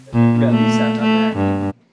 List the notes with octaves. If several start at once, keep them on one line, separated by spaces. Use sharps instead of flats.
A#2
A3
A3
G2